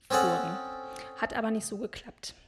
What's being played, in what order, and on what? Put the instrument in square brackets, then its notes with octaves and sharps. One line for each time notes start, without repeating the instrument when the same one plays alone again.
[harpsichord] C4 C#4 G#4 A4 F#5